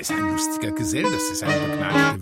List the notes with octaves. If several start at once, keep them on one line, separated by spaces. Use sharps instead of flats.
D#4
B4
D3 D5 D#5
D#3 G#3 C#4